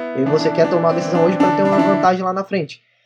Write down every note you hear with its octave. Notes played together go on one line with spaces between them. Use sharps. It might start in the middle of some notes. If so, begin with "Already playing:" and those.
Already playing: B3 E4
E3 D4
E4
D4
E3 D4
C4
E3
D4
D3 D4
D4
E4
D3 D4